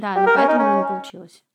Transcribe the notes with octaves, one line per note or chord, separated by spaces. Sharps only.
G4
A#4
C#4
D#4
C#4